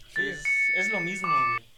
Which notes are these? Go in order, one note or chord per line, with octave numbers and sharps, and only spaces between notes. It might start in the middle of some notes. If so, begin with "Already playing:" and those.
A6
C#7
D6